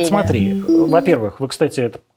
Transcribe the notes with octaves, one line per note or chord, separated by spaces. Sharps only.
G2
G3
E4
C#4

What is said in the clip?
вот смотри. Во-первых, вы, кстати, это